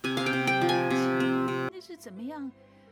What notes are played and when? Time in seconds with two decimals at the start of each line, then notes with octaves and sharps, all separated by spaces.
0.04 C3 G#5
0.17 F5
0.26 G5
0.33 C3
0.47 G5
0.61 F3
0.69 G#5
0.90 C3
1.20 C4
1.48 C3